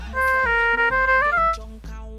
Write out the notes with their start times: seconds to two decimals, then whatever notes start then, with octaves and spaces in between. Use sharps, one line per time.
0.15 C5
0.46 A#4
0.77 A#4
0.91 C5
1.07 C5
1.22 D5
1.32 F5
1.37 E5